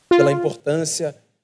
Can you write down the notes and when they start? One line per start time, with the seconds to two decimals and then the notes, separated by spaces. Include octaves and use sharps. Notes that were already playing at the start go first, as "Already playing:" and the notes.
0.11 F4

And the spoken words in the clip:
pela importância,